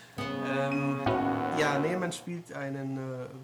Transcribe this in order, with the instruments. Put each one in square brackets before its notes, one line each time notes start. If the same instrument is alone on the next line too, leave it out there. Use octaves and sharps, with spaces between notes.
[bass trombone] C#3 [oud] B3 C5
[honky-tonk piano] D#7
[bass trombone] D#2 [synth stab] A2 C#4 [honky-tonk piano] F#4 B4 F#5